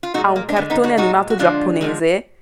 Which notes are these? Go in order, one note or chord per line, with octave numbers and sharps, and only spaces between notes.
F4
A#2 G#3 D#4 F#4
A#3
D4
D3 G#3 B3
B3 D#4
D#4 F#4
A#2 G#3 D#4 F#4
F#4
D3 F3 G#3 D4 F4
D3 F3 G#3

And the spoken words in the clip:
a un cartone animato giapponese